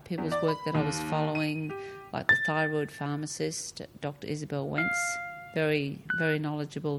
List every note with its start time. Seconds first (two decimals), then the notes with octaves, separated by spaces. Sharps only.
0.18 E2
0.32 D5
0.48 B5
0.75 D#2
1.35 D#7
1.69 G4
2.29 A6
4.78 F5
6.10 F#6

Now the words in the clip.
people's work that I was following, like the thyroid pharmacist, Dr. Isabel Wentz, very very knowledgeable.